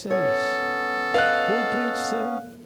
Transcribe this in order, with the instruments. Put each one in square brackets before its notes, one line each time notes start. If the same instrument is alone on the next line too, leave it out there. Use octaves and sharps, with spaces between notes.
[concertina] B3 C#4 [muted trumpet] A4 [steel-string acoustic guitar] C#5
[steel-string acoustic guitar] B4 D#5 F#5 [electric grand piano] F5 F#6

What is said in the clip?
says. Who preached, sir?